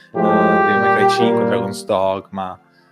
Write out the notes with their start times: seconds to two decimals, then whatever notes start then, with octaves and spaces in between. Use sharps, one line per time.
0.15 A2 F3 G#3 G4
0.66 A#2 G3 A#3
1.19 A#2 G3 A#3